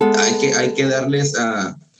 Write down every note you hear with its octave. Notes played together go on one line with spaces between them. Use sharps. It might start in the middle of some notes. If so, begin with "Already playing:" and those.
G#3 B3 A4